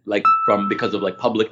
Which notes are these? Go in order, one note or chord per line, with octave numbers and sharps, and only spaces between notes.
E6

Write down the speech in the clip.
like from because of like public